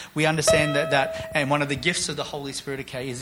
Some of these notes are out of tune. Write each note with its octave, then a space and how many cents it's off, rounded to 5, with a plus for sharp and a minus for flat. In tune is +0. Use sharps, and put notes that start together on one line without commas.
E5 -35